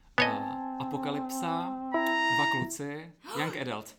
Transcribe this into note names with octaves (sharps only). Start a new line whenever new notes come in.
B3 C4 C#5 D#5 G#5 A5
E4 A#5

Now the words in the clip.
uh, Apokalypsa, Dva kluci, Young Adult.